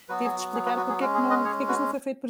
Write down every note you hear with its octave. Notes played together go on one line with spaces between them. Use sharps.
F#3 B3 F#4 B4
G#4
F#4
G#4
F#4 B4
F#4 B4
G#4
G#3 C#4 F#4
G#4
B4 D#5
G#4 C#5
F#4 B4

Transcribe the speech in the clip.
teve de explicar porque é que, não, porque é que isto não foi feito, por